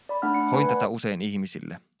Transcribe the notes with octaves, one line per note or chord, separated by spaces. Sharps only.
D5 B5
A3 D4 F#5 B5 F6
D5 C#7
B4 G#5 B5
F#5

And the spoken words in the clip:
Hoin tätä usein ihmisille,